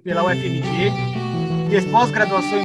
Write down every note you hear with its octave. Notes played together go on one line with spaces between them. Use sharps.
G3 A4
C3
C3
F#3 G4
B2
B2
A3 F#4
E3
E3
F#3 A4
D3
D3
G3 G4
D4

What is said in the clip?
pela UFMG, fez pós-graduação em